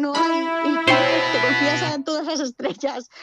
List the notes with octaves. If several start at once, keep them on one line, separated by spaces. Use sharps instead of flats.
E4 B5
B2 B3 C5 C#5 G5